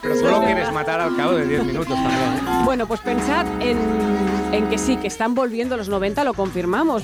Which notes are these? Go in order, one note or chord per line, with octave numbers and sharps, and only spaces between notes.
B3 G#4 A#4 C5
A3 E4 G4 C#5 E5 A5
A4 G5
B3 C4 F4
C4 G5
C4 F4 F#5 A5 C6
D2 G3 C4 D#4 G#4 F#5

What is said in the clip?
Pero tú lo quieres matar al cabo de 10 minutos también. ¿eh? Bueno, pues pensad en, en que sí, que están volviendo los 90, lo confirmamos.